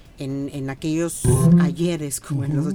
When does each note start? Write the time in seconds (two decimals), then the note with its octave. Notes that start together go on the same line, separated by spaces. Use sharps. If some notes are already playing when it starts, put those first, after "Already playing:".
1.24 B2
1.32 C3
1.40 E3
1.48 F3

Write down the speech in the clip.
en, en aquellos ayeres, como en los Ujú.